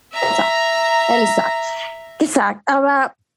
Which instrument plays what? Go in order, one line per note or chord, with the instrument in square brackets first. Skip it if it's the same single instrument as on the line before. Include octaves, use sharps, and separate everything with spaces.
[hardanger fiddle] E5 A#5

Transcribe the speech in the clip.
gesagt. Gesagt aber